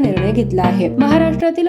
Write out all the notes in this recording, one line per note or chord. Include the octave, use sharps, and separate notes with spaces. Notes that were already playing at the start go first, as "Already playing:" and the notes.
D3
C2 E3
A#2 G3 A#3
A3
C2 G3 A#3